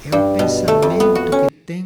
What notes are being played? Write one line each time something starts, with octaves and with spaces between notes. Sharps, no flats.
G2
B2
A3
F2
B3
F#4
C#4